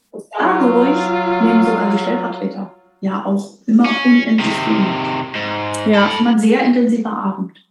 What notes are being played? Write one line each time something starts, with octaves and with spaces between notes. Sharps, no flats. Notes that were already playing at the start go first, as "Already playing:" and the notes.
F#3 F4
C#4
C3 D#3
G#2
A4 B5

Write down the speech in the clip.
Und dadurch nehmen sogar die Stellvertreter ja auch immer unendlich viel mit. Ja. Das ist ein sehr intensiver Abend.